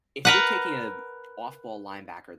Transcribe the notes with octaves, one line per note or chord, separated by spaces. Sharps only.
A#4 B4 F#5